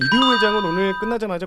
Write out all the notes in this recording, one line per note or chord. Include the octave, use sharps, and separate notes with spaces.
G6
B5
D#6
G6